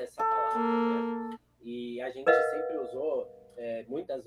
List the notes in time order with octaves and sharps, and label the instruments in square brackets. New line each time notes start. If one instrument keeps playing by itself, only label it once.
[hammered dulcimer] A4
[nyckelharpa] A#3
[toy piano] A#4 B4 D#5 F5 F#5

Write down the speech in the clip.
essa palavra, né? E a gente sempre usou é, muitas